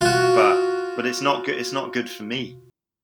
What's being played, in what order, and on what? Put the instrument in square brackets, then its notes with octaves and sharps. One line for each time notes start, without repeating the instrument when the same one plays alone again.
[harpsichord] F4 F#4